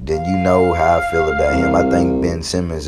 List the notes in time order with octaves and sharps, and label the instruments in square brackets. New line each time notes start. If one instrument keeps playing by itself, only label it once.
[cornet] F5
[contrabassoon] C2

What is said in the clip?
then you know how I feel about him. I think Ben Simmons